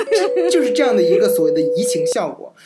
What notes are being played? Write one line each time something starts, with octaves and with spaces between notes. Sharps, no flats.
C#5
B4
B4
B4